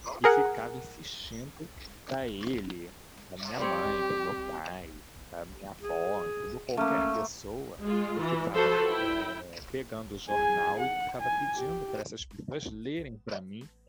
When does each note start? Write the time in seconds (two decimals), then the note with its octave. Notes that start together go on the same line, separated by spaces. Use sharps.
0.24 G#4 A#4 F#5
3.59 G3 C4 G4 C#5
5.82 G#4
6.77 A3 A#3 C#4
7.83 G#3 F4
8.21 E3
8.53 F3 F#4 A4 B4 C5
8.88 E4 G5
10.29 G#4 G#5
10.80 F#5
11.20 G#5
11.56 G4